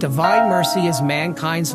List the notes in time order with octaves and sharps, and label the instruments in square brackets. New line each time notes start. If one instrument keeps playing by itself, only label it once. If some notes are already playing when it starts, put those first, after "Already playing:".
[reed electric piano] E5 F5 G5 A#5 F6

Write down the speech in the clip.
divine mercy is mankind's